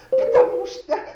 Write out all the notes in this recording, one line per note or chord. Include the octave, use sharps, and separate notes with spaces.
C5
D5
A#4
B4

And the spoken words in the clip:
потому что